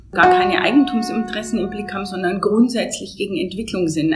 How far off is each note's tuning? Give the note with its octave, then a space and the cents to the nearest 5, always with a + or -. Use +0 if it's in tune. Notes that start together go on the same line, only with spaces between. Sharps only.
F#4 -30